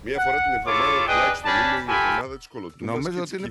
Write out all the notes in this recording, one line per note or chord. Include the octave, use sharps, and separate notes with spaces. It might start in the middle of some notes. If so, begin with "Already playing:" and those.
F#5
E4 F4 G#4 A4 C#5 D6
D4 G#4 B4 D#5 G5 D#6
C#4 D4 G4 G#5 A5 B5
F4 G4 A4 A#4 G#5 B5